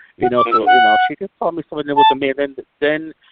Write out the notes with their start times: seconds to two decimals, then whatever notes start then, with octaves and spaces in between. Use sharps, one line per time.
0.23 F#5
0.37 D6
0.52 E6
0.66 F#5
1.96 A5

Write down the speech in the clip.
You know, mm-hmm. so you know she just told me something that was amazing. Then, then